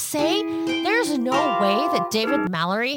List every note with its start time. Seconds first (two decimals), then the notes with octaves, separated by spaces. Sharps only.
0.19 E4 G#4
0.67 C5 G5
1.32 F4 G4 A#4 C5 F5 B5
2.24 F#2 D#4 G#4 B4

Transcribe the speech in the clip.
say, there's no way that David Mallory